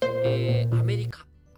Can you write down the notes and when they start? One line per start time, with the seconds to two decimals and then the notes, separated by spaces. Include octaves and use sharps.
0.02 A#2 C5
0.25 A#2
0.49 A#2
0.72 A#2